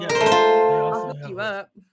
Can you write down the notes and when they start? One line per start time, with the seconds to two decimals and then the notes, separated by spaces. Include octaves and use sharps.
0.09 A#4
0.15 C5
0.20 A3
0.26 C5
0.32 F4